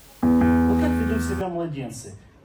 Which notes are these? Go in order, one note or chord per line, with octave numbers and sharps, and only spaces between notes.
E2
E2